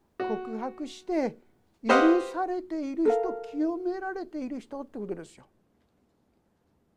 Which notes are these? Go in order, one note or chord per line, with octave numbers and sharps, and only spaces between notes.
F#4
G4 B4 C5 D#5 F5 F#5
A4 A#4 F5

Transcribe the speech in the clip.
告白して許されている人清められている人ってことですよ。